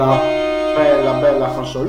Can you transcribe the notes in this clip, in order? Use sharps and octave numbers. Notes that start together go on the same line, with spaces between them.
D#4 F4 F#4 D#5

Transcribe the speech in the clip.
Bella, bella, bella console.